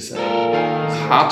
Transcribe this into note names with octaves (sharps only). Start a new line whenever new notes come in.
A#2 A4 A#4
D#3 A4 F5 G#5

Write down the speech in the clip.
saying. Hard